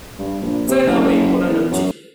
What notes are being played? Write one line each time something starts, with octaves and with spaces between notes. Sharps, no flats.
G2
A#1
C3
F#1
F#1
E2
F#2